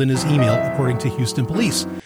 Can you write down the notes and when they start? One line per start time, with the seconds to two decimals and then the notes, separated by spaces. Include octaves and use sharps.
0.14 F#1 E2 C3
0.38 D#5
0.49 E5
0.84 A1 A2 F#3 A3
1.54 F#2 E3 C4 D#4